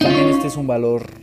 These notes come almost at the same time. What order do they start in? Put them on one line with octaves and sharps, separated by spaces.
D#4 F4 C#4 C#5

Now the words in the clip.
también este es un valor